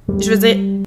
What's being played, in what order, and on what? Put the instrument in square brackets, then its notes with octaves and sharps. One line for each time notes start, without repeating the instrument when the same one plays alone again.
[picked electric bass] G3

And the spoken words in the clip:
je veux dire,